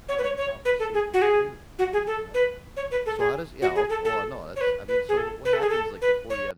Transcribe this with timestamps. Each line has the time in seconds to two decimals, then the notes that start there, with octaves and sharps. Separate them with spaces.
0.09 C#5
0.18 B4
0.24 C#5
0.37 C#5
0.65 B4
0.79 A4
0.94 G#4
1.14 F#4
1.22 G#4
1.79 F#4
1.93 G#4
2.07 A4
2.34 B4
2.77 C#5
2.91 B4
3.06 A4
3.19 G#4
3.62 F#4
3.76 G#4
3.90 A4
4.05 A4
4.56 C#5
4.61 B4
4.88 B4
5.09 G#4
5.17 A4
5.45 B4
5.53 A4
5.61 G#4
5.70 A4
6.02 B4
6.30 C#5